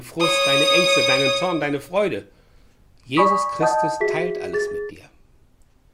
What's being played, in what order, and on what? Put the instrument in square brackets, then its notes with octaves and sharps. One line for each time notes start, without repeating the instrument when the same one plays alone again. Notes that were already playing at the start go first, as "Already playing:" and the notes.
[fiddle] C#5 D#6
[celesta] D5 G#5 B5 C#6 D#6 B6
D#5 F#5 A5 D#6 G6
F#4 G#4 E5 B6
G#4 A6